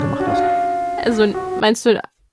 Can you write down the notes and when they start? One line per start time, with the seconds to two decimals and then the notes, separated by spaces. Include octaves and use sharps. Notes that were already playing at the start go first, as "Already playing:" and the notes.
Already playing: C#4 D4
0.20 F#4
0.27 F4
1.34 F#4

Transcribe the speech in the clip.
gemacht hast? Also meinst du